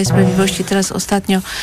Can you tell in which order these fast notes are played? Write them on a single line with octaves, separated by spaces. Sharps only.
B2 E3 F#3